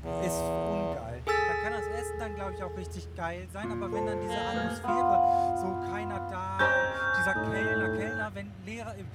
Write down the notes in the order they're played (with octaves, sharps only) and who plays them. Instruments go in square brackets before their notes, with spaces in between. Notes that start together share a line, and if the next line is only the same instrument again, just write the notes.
[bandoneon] E2
[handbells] G#4 A4 G#5 E6 A6 B6
[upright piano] A#2
[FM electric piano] A4 C5 A5
[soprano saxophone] A#3
[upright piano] D#1 F6 G#6 [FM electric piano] A3 B4
[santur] B3 F4
[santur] C4 C#4 A#4 [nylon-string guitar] G4 C5 D#5 [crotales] G6
[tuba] A2 [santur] D#4